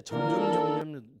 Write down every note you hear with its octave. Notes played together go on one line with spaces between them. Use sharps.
E3 A#3 D4 F4 A#4
A4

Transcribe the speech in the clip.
점점 점점